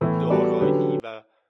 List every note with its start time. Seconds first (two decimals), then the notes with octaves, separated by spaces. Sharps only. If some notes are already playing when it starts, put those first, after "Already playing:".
0.01 A2 E3 B3
0.30 G3 B3 F#4 A4 D5
0.60 D3 F#3 C#4 G4 B4